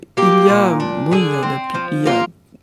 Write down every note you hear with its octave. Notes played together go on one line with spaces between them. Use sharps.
A#3 G4
A#2
D4
D3 G#4
C4
F3
A#3 F4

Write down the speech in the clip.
il, y a, a il y a